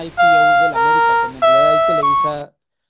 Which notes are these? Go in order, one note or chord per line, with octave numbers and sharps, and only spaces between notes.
F5
A#4
E5
C#6